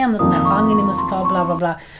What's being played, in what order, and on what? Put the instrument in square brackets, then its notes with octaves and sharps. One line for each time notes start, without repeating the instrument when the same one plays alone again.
[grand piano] F2 D#3 A#3 F4 [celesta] D#6
[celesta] C#6
C#6
C6
C#6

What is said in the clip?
ändå den där genren i musikal, bla bla bla.